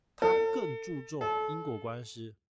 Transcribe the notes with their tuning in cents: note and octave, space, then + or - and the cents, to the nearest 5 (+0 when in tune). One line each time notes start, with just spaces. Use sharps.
A4 +35
A4 -30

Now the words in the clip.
它更注重因果关系。